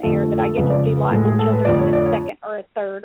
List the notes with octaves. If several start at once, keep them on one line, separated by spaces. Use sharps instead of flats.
F2 D3 F3 A3 A4
A4
F2 C#3 G#3 B4
D5
B4
A2 G#3 A4
G#4
A4
B4
F2 D3 F3 A3 D5
C#5
D5
C#5